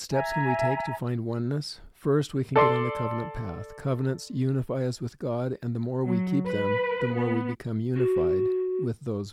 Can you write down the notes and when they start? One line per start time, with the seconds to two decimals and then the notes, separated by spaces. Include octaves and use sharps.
0.12 E5 G#5 A#5
2.56 A4 D5 C6
6.05 F#3
6.47 B4
7.14 B3
7.97 F#4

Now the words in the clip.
steps can we take to find oneness? First, we can get on the covenant path. Covenants unify us with God, and the more we keep them, the more we become unified with those